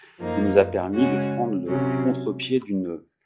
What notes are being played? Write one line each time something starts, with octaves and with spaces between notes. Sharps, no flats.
F#2 F3 A#3 D#4
C#3 G#3 C#4 F#4
C3 F#3 C#4